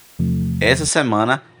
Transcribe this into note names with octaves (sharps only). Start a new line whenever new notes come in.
E2 C3 F3 A3